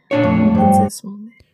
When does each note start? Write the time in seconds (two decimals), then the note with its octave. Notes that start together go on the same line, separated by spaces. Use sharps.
0.11 A#2 D4 C#5
0.23 F2 A3
0.55 G2 C5 G5